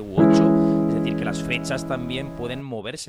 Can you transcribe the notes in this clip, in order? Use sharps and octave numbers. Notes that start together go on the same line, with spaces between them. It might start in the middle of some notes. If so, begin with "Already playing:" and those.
E3 G#3 C#4 E4